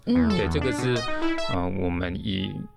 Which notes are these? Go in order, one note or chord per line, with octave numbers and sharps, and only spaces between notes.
E2
A4
E2
D4
B2
D#5
D#4
E4
E5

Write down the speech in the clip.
嗯，对，这个是嗯、呃我们以